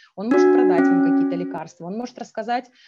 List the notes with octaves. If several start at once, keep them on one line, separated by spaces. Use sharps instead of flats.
D4 F#4
C#4